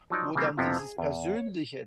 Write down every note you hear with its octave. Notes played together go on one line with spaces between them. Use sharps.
F3 F#3 D#4 D5
C#3 E3 G3 A#3 C4
F2 C3 F3 B3 C4 E4
G#4
E2
C#5